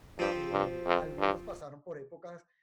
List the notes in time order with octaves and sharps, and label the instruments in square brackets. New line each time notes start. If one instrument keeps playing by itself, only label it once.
[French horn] G2 [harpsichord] F3 C4 G4
[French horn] G2
F2
G2